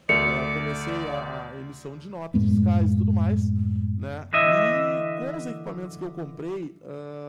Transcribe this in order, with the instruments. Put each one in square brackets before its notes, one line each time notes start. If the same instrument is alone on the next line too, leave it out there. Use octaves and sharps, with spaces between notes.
[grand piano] D2 A3 F7 [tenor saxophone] D5 [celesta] C#7
[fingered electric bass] F#2 A2 G#3 B3
[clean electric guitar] D3 E3 D#5 E5